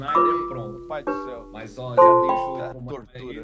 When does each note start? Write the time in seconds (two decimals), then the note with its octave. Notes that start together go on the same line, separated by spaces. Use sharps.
0.08 E6
0.15 F4 B4 B5 D6
1.07 D4 G4 B4
1.97 F4 A4 C5 A5 C6
2.29 G5 B5